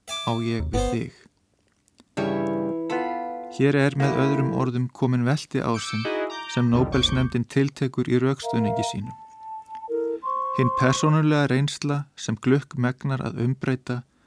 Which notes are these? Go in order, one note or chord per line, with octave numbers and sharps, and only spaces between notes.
E5 G#5 D6
D#2
G1 B3 C5
G2 C#3 E3 G3 C#5 E5
B3 F4 A4 B5
D2 A3 A#3 E4 G4
D6 E6 G6 C#7 D7
D#4 E4 F#4 G#4 D#5
A#5 D6 G6
C2 F2 D3 D#3 G3
G#1 D#2 C#6 D6 G6
A#4 E5 F5 A#5
A5
E4 A4 A#4
C5 C6 C#6